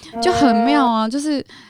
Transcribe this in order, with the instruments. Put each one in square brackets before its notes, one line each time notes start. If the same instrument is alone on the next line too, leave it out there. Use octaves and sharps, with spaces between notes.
[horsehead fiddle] A#3